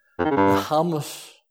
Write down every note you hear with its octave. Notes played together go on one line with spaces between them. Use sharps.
F2
D#3
C#3
G2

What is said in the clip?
the, Hamas,